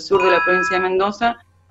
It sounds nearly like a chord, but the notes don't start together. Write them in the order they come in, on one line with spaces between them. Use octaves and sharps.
B5 D#7 E6 G#6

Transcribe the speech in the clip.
sur de la provincia de Mendoza